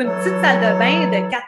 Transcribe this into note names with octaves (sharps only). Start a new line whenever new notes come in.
E3 F#3 A4 C#5